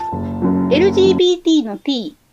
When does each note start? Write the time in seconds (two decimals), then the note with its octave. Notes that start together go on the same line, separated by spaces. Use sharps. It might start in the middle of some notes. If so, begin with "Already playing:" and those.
Already playing: A5
0.12 F#1
0.42 F#2 F#3
0.72 F#1
1.04 F#3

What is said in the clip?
LGBT の T、